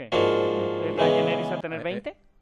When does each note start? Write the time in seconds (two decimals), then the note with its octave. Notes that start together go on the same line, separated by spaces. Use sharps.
0.12 G#2 F3 A#3 D4 F#4
0.98 C#3 E3 G#3 B3